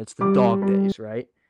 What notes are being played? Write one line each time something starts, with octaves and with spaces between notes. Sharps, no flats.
G3 D6
G3